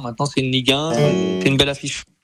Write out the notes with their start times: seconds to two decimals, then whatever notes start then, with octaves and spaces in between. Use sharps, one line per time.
0.90 A#2
0.97 D3
1.04 F#2